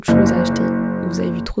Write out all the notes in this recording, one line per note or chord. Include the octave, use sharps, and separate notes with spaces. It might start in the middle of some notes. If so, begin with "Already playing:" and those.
F#1